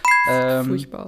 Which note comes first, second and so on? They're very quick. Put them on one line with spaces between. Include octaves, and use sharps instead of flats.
B5 C7 G#6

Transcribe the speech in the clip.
ähm,